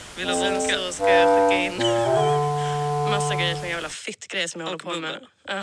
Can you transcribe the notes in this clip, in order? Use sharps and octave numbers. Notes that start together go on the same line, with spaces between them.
F2
G2
A#2
C3
D3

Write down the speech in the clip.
Vill och sen vodka? så ska jag skicka in massa grejer till en jävla fitt-grej som jag Och håller på med.